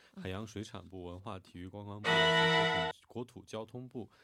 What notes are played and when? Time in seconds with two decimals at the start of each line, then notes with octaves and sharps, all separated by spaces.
2.05 E3 A#4 E5 F#5 A5 B5